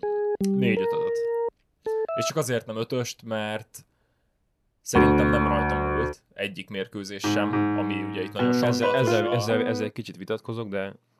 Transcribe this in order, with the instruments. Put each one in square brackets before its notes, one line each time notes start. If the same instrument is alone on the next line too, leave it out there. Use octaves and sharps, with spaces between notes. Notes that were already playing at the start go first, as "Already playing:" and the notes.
[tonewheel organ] G#4
G3
A#4
A4
E5
[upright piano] D2
[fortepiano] G#2
G#2
B2
B4
F4
B3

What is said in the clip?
Négy ötöt. És csak azért nem ötöst, mert szerintem nem rajta múlt egyik mérkőzés sem, ami ugye itt nagyon sarkalatos. Ezzel, ezzel, a... ezzel, ezzel kicsit vitatkozok, de